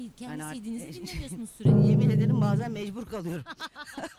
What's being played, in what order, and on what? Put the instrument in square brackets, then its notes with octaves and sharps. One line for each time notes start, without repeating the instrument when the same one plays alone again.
[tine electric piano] B2 D3 D#3 F3 G#3